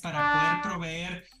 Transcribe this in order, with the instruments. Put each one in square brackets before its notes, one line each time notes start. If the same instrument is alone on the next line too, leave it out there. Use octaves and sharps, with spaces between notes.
[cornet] D4